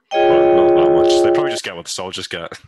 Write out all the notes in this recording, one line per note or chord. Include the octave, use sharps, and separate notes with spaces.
F4 G#4 C#5 D#5 G5